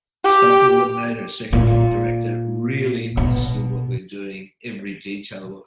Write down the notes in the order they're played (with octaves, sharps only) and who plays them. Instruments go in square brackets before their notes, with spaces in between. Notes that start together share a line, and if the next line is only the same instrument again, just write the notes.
[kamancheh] G4
[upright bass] A#2
B2